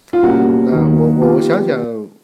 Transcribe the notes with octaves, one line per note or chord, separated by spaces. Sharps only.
F4
B2 G3 A#3 C#4 F#4
D#3 F#3 A#3
B3 D#4 F4 G4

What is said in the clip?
那我我我想想